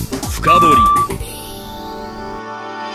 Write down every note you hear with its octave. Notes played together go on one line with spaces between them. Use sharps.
D6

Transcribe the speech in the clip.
深掘り